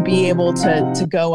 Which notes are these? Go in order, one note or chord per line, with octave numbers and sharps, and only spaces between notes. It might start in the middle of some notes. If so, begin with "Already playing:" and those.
Already playing: C3 F3 C4 D#4
C3
F3
C4
F5
D#4 F#5
C3